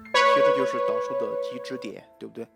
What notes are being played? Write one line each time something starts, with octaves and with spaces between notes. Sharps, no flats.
B4 C#5